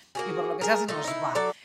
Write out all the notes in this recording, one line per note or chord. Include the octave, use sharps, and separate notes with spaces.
A#3 F#4 G#4
G#4 A#4
A3 D#4 F4
D#4 E4
F#3 A4 D5